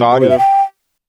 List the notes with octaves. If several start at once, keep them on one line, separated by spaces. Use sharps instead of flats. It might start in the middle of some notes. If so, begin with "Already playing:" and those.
C5
E5
G5